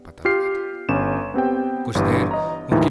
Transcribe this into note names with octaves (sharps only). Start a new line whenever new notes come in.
F4 G4 F6 C7
G1 C#4 E7
B3 C4 G4 G5
G1 G2 E3
D#5 A#5
D#2 A2 E3 F3 D#4